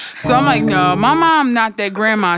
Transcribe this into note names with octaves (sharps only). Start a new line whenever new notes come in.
C#2 D3 E3 D#5
D#3 G#4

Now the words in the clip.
So I'm like, no, my mom not that grandma.